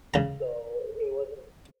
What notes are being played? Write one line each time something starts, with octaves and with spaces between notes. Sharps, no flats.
C#3 A#5